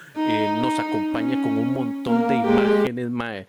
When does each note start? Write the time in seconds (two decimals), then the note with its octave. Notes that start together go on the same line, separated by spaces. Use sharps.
0.16 D#4
0.61 D#4
1.13 C#4
2.07 A#3
2.44 G#3 G4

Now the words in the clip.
eh, nos acompaña con un montón de imágenes,